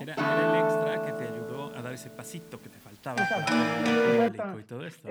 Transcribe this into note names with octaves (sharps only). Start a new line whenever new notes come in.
E2 D3 A3 A4
G5
E3 A#3 D4 D#4
B3 A#4 D5